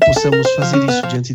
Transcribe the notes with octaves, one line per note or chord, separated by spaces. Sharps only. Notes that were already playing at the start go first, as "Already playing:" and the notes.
E5
A4
A#4
C5
F3
C#4
B3
F3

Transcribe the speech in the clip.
possamos fazer isso diante